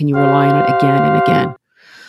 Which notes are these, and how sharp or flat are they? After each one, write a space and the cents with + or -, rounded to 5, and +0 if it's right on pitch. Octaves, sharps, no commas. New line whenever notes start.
G4 -40 C5 +0 F5 +0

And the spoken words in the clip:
and you rely on it again and again.